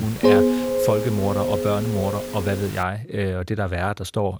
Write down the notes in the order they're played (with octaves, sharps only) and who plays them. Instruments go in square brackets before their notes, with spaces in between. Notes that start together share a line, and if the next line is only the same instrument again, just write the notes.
[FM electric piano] B3 G#4 C5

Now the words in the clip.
hun er folkemorder og børnemorder, og hvad ved jeg, øh, og det der er værre, der står,